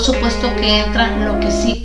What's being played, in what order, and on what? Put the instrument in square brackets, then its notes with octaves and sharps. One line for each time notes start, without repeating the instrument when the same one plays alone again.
[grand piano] C#5
[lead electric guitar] G#3 [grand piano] C5
[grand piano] G4
G#4
G4
C#4
E4
F4
E4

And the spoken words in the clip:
supuesto que entra lo que sí